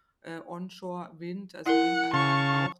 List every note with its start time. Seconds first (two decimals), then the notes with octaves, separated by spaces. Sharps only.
1.66 E4 A#4 F#5
2.13 C#3 F5 A5 C#6